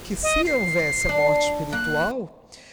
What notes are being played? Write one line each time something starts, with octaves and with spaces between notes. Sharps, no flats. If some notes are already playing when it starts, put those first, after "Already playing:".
D#5
C7
D4
A#3 F#6